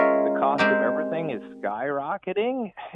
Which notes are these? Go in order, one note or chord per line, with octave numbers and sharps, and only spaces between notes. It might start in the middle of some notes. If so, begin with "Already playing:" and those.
Already playing: G#3 C#4 F4 A#4 E5
G#3 C4 G4 A#4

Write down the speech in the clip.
the cost of everything is skyrocketing.